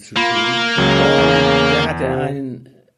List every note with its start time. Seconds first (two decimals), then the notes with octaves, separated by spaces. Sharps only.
0.16 A#3 F4 B5
0.78 C#2 C#3 F#3
1.18 E2
2.01 C3